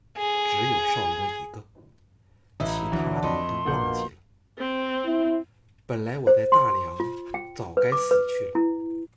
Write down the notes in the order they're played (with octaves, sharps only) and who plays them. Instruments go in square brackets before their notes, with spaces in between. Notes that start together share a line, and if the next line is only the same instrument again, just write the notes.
[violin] G#4
[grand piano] A1 [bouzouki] D#4 E4
[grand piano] D2 E3 [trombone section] F#3 D4
[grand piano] F2 D#5 B5 [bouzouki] A3 [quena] C6
[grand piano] A#1 F#5 G6 [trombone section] B2 A#3
[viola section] C4
[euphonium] E4
[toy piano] C5
C6
F4
G5
B4
D6
B4
E4